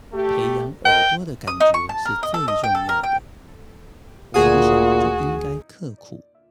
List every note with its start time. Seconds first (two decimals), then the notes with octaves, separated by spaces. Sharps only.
0.13 A3 G4
0.86 A#4 C5 D#5 G5
1.47 D#6
1.60 D#4
1.74 C#6
1.89 A5
2.05 A#4
2.23 D#5
2.34 A4
2.48 D#5
2.63 G5
2.75 A4
2.89 A#4
3.03 G5
4.34 D2 A#2 F#4 G#4 D#6